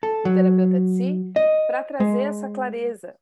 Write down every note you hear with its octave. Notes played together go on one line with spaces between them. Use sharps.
A4
F#3
D#5
G#3